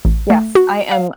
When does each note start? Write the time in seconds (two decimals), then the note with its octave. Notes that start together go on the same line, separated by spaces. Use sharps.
0.05 A1
0.30 A3
0.55 F#4
0.91 F5